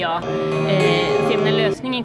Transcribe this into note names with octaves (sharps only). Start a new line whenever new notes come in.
D#2
D#3
D#3 G#4
D#2
D#2